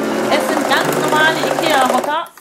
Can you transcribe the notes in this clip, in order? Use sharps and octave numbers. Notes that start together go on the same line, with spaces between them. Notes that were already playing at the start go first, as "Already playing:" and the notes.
Already playing: C#3 F#3 A3 C4 E4 D5
C#5
C5
D3 F#3 B3
C5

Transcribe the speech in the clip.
Es sind ganz normale Ikea-Hocker.